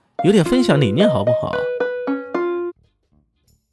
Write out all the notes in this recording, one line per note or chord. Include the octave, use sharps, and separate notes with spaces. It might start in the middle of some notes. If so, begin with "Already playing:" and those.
F5
F4
B4
D#5
D#5
B4
B4
C#4
F4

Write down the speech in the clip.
有点分享理念好不好？